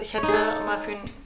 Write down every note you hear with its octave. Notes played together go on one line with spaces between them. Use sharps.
C#5
D#4
G#4
A4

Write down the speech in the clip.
Ich hatte mal für ein,